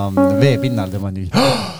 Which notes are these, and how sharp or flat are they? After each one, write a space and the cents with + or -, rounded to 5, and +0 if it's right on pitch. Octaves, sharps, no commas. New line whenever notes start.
C#4 +0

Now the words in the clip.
vee pinnal tema nii